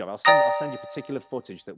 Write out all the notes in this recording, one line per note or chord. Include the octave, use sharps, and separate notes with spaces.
D5 G5 A#5 D#6 A#6